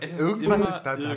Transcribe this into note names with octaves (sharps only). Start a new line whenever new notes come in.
G#3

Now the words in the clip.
irgendwas. Es ist Irgendwas ist da irgendwas.